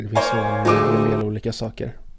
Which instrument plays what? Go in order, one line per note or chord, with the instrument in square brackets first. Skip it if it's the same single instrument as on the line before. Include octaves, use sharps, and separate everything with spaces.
[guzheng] A#3 C5 F5 [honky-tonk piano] C#5 G#5
[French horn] D2 [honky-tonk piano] F3 D6 [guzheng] G#3 A3 D#4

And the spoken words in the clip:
Det finns nog en hel del olika saker.